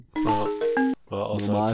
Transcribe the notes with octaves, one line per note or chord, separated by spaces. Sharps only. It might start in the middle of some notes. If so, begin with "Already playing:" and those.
D#4
A5
G#4
A#4
C4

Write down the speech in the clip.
ja, war außerhalb Normal.